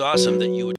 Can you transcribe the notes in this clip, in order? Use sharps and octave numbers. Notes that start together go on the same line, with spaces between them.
F#3 B4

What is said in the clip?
awesome that you would